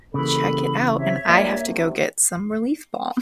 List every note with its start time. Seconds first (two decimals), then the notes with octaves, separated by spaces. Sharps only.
0.14 C#3 E3 A#3 G4 A4 B5
0.95 C3 C#5 E5
1.29 G2 F3 G3 A#3
1.65 D2 C3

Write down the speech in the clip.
check it out. And I have to go get some relief balm.